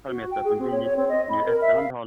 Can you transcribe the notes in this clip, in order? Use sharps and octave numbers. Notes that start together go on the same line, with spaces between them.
F#4
G5
G#4
C4
C#5
C#5
C4
D#5
B5
A#4
E5
F5